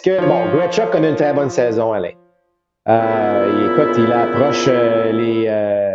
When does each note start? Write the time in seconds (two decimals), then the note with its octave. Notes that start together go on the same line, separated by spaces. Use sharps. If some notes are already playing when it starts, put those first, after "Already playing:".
0.18 F3 C#5
2.98 F2 A#2 C#3 B3 E4